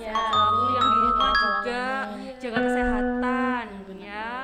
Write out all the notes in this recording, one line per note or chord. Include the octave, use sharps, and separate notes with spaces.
C#6
D#6
E6
C#6
G#6
B3